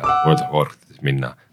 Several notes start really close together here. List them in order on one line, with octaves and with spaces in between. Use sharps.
D6 E6 F#5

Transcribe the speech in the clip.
World of Warcraftis minna